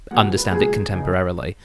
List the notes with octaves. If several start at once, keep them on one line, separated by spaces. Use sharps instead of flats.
C#2 B2 G#3 F#5
B4
C#2 B2 G#3 G#4
C#3 B3 D#4